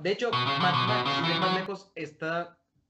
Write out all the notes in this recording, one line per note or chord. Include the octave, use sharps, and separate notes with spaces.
B2
C#3
D3
B2
B2
C#3
E3
F#3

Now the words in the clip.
De hecho, Mad Max, sin ir más lejos, está